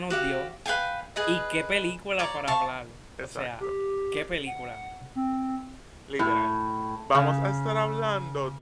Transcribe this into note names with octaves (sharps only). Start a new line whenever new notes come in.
F#4 G4 F5
B4 F5 G5 G#5
G#4 B4 D#5
C#5 D5 A#5
F5 A5 C#6
G4
F#5
C4
A2
C#3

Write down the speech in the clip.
nos dio. ¿Y qué película para hablar? Exacto. O sea, ¿qué película? Literal. Vamos a estar hablando